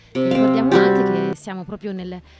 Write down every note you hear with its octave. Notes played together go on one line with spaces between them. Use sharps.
C3
C4 F5
G3 F#4 G4